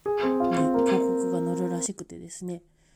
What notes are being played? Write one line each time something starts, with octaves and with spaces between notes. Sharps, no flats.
G#4
C4
F4
C4
A#3